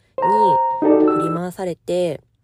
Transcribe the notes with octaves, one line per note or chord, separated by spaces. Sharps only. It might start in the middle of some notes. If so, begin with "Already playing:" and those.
C5 A#5
D#4 F#4 G4 A4 D5
E6